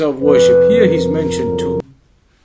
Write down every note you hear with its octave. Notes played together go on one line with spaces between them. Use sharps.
F2 C3 F3 B4
A#4
F2 C#3 F#3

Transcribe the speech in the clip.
of worship? Here he's mentioned two.